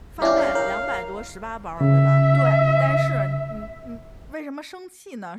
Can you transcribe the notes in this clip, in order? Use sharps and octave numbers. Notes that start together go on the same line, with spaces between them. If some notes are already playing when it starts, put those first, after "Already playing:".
C#4 D4 E4 G4 E5 F5 D6
A#4 C#5
C#3 E5